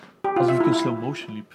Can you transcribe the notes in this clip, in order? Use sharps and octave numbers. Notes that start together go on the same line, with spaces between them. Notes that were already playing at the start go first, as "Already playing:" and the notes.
G4
F4
E5
E4
E4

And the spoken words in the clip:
alsof ik in slow motion liep.